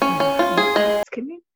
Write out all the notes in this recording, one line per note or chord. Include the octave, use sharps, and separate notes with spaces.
C#4
C#4
F4
G#4
G#3